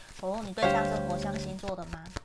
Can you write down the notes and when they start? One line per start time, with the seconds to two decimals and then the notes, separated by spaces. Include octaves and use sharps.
0.63 D2 G3 D4 G4 C5 C#5 F5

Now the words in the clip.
哦，你对象是火象星座的吗？